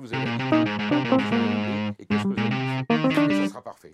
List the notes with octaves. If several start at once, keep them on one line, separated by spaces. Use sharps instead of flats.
C3
A#2
C3
A#2 D#4
G#2
G#2
C3 D4
A#2
C4
G#2
G#2 A#3
G#2 G#3
G3
A#2 G#3
C3
D#3 A#3
C4
D#3
D4
G3